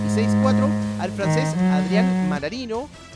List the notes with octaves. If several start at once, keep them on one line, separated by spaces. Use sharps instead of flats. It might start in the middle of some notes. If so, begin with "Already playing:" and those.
Already playing: G#2
D#3
F#3
F#3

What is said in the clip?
y 6-4 al francés Adrián Manarino